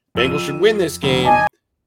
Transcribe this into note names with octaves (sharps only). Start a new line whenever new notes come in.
F2 E6 D#7
F1 D3
D#5 G#5 A5 D6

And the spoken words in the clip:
Bengals should win this game,